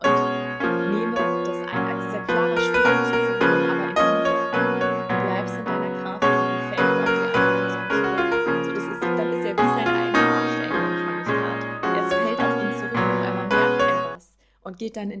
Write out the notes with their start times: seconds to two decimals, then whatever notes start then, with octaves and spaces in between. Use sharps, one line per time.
0.04 B2 G#3 C#4 C#5
0.60 F3 A#3 C#4
1.16 F3 B3 C#5
1.72 A#2 F#3 A#3 C#4
2.28 F3 B3 B4
2.56 A#4
2.74 B4
2.85 B2 A#3 C#4 A#4
3.13 A#4
3.40 C#3 F3 A#3 C#4 B4
3.96 F3 A#3 C#4 D#5
4.25 C#5
4.53 B2 F#3 A#3 C#4 B4
4.81 C#5
5.09 A#2 F#3 B3
5.66 C#3 F#3 B3
6.22 B2 G#3 C#4 C#5
6.78 C#3 F#3 A#3 C#4 B4
7.06 A#4
7.34 A#2 F#3 C#4 B4
7.90 C#3 G#3 C#4 A#4
8.04 F#4
8.18 F4
8.32 A#4
8.46 C#3 F3 A#3 C#4
9.01 F3 B3
9.58 B2 G#3 C#4 G#4
9.86 F4
10.14 B2 A#3 C#4 D#4
10.71 F3 G#3 C#4
11.26 A#2 G#3 C#4
11.83 F3 G#3 C#4 F#4
12.11 C#5
12.39 B2 A#3 C#4
12.94 A#2 F#3 B3
13.51 B2 G#3 C#4 B4
13.79 C#5